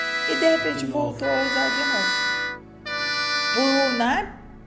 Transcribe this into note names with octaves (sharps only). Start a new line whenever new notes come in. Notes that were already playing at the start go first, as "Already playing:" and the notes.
Already playing: B3 E4 B4 E5
B3 D4 B4
D4 B4 D5